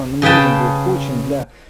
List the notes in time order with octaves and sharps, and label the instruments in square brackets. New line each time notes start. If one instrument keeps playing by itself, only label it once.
[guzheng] C#3 G#4 B4 G5 A5